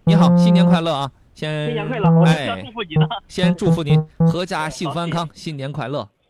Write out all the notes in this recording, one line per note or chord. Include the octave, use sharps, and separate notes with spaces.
E3
F3
E3
D#3
F3
E3
D#3
E3